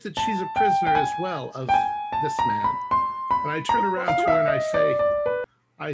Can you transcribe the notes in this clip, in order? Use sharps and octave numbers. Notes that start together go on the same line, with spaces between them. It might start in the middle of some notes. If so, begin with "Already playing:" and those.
A5
G5
G5
G#5
G5
G#5
A5
A#5
B5
C6
B5
A#5
F5
E5
D#5
D5
D5
B4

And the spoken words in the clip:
that she's a prisoner as well of this man. And I turn around to her and I say, I